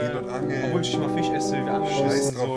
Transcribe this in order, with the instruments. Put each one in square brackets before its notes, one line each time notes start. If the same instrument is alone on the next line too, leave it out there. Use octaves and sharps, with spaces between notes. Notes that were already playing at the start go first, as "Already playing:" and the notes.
Already playing: [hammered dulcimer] B2
G3
B2 D#4 G4
B2
G3 D#4 G4
G3
G3
G3
C#3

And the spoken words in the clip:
Wir gehen dort angeln. Obwohl ich mal Fisch esse, wir angeln Scheiß drauf, so.